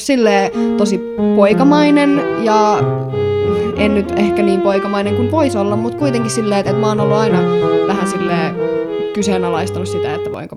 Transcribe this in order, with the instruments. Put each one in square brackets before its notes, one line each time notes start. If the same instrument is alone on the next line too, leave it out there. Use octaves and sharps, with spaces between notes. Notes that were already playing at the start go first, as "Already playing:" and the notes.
[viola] A#4
[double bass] A#3 [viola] G#4
[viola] A#4
[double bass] G#3 [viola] G#4
[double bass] F3 [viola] G#4
[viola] G4
[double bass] E3
[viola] G#4
[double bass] C3
[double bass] G2 [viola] G#4
[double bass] F2
[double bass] E2 [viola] C#4
[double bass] F2 [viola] F4
[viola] G4
[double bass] G2 [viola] G#4
[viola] F4
[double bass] A#2
[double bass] C3 [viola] G4
[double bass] C3 [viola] G#4
[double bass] C#3 [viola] A#4
[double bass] F3 [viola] G#4
[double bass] E3
[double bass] G3 [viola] G4
[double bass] F3
[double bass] E3 [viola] A#4
[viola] G#4
[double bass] F2 [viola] A#4
[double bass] G2 [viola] G#4
[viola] G#4